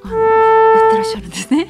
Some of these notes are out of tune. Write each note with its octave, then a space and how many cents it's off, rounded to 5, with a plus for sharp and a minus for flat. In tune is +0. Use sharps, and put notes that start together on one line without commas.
A4 +15